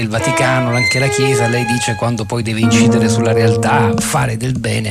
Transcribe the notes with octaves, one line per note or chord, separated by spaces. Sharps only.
E4
C7
G#4
G#5
A2 A#3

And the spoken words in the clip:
il Vaticano, anche la Chiesa, lei dice quando poi deve incidere sulla realtà, fare del bene